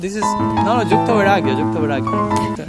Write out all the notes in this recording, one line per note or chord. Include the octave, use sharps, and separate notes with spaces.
G#3 A5 B5
A2
A2 G#5 A#5
A2
E3 G5 A5
G#3
A2
A2
A2
A2
A2
C#6
G#3
C6
A2 A5 B5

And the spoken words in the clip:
this is, no, no, Jukta Vairagya, Jukta Vairagya.